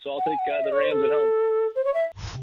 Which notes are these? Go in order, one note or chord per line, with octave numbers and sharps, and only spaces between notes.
F#5
G#5
F#5
E5
D#5
C#5
C5
A4
C5
C#5
E5